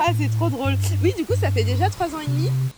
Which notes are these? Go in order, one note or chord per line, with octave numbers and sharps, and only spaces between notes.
A2
G2
G2
C3